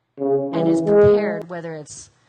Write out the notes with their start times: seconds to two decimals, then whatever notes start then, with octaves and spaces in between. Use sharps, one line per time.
0.19 C#3
0.53 E3
0.86 G#3